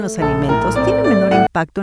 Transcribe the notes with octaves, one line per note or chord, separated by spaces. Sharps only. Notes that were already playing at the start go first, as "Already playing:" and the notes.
Already playing: A3
A#1 A4
A2 A#4
C4 D5
A3 D5
A2 F#5